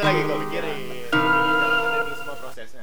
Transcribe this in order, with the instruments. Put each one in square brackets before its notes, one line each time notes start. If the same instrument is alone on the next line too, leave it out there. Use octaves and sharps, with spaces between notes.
[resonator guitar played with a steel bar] D#3 G#3 G4
[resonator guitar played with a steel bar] C3 E3 D#4 [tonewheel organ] A#4 F5 F6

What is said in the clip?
lagi gue pikirin. intinya jalaninnya dulu semua prosesnya